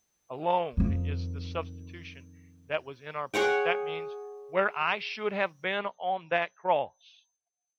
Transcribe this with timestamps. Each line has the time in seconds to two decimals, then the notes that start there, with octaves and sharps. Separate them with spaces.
0.77 F2 D#3
3.34 G#4 C#5 F#5 G5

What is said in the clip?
alone is the substitution that was in our place. That means where I should have been on that cross,